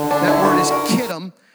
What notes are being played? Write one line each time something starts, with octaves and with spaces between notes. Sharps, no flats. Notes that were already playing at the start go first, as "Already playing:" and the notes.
Already playing: D3
D4
E4
F#4
A#4